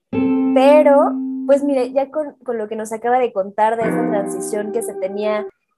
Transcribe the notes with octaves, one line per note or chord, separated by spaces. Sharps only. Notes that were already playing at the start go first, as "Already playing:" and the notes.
C4 A4
F3 B3 D#4 G4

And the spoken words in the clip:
pero, pues mire, ya con, lo que nos acaba de contar de esta transición que se tenía